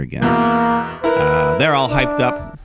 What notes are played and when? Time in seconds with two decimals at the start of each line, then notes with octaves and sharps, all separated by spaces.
0.22 E2 B2 A#3
1.04 E4 A#4 B4
1.91 D4